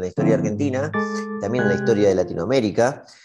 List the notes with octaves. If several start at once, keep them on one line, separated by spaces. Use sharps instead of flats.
D3 F3 A#3 C4 E4
G#2
G#3 A4 D6 A6
C3 G#3 G4 F#6 G#6
F4